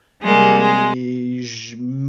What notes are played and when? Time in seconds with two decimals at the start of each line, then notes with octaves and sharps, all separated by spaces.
0.21 G3 G#3 A#3
0.59 G#3